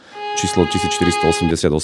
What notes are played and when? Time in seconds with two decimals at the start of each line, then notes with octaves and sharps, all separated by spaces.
0.15 G#4
0.58 G#4
1.01 G#4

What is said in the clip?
Číslo 1488